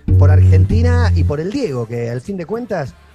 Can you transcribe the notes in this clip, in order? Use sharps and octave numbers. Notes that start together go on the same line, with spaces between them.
F#2
F2